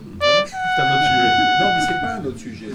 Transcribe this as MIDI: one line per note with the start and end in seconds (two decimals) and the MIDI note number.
0.22 0.42 74
0.55 2.20 78